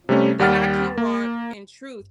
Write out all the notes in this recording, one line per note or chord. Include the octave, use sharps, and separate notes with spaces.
C3 G3 A3 C#4
D#2 G3 F#5 G5 F6 A6
A#3